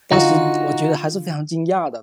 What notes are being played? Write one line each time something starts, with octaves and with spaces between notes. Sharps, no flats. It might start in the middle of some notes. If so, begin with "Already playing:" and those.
D3 D#4 F4 F#4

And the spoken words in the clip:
当时我觉得还是非常惊讶的。